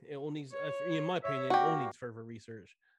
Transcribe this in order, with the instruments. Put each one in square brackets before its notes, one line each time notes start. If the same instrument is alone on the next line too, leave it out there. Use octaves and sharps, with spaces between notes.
[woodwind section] C#5
C#5 E5
[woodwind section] G2 A#3 [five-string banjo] F#4 G4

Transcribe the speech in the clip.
It all needs, in my opinion, it all needs further research.